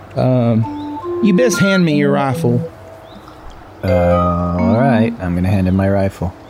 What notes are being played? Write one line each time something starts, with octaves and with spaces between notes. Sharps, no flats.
D4
F4
F6
G3
E3
C5
D#6
A#3